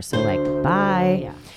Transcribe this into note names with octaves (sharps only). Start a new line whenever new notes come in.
D2 C5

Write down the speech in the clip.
So, like, bye. Yeah.